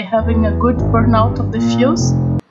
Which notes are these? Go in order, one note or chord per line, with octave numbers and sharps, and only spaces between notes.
E2
G#1
G2
A#2
F1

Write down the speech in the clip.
having a good burnout of the fuels